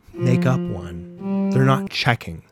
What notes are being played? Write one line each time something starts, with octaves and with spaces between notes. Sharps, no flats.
F3
G3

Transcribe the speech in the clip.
Make up one. They're not checking.